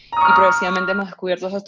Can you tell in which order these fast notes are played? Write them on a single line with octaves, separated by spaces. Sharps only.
A#5 D#6 C#6 F6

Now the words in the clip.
Y progresivamente hemos descubierto